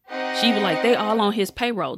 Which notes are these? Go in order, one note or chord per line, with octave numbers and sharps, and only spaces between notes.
C4 D#4 G4 D#5 F#5